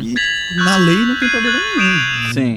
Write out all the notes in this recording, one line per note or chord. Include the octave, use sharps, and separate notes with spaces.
G#6 A6 B6 F7 F#7
C#6 E6 F#6 G6
F#6 G#6 C7 D#7
F#6 G#6 A6 F#7
D#6 G6 D7 E7 F7